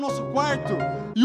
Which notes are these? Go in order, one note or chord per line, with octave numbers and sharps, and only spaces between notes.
C#2 C#5
C3
C#2
D#2 D#5
C#3 D#5
D#2 F5
G#3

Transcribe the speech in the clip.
nosso quarto e